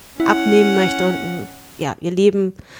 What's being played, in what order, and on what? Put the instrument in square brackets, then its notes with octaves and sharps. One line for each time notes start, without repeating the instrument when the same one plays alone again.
[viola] C#4 F#5 [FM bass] E4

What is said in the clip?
abnehmen möchte und ein, ja, ihr Leben